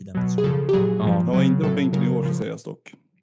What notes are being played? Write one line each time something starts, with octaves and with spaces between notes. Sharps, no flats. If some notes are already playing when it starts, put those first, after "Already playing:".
B2 F#3
G#4
C#3 F3 A4
G4
A#2 F#3 G#4
A#2 F3
C#3 F#3
A2 F#3 A4
C#3 F#3 A#4
C#3 F3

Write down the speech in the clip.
i den positionen. Ja. Han var inte på bänken igår så säger jag dock.